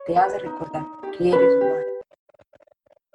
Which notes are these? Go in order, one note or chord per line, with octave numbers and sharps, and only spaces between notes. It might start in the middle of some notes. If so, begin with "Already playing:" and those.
Already playing: C#5
B4
D#4
D#4
G4
C#4 B4
G4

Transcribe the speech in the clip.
te hace recordar que eres humano?